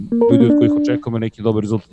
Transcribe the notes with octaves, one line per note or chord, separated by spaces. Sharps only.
A#3
A#4
C#4
A#3
D4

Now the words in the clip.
ljudi od kojih očekujemo neki dobar rezultat.